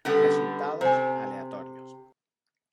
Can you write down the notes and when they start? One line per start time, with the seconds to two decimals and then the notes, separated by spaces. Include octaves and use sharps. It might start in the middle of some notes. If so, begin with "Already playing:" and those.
0.05 D3 G3 B3 C#4 A4
0.81 C3 C5 G#5